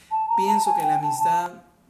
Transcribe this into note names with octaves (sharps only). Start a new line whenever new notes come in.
A5
A#5
A5
G#5
G5
A5
A5